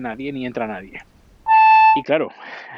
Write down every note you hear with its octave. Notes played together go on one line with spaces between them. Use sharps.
A5